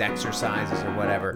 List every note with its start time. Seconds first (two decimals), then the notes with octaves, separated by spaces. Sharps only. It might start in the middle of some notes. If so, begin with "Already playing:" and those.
Already playing: G#2
0.08 F#3 B3
0.24 G#2
0.40 F#3 B3
0.56 D#2
0.71 D#3 A#3 C#4 F#4
0.88 D#2
1.03 D#3 A#3 C#4 F#4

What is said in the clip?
exercises or whatever.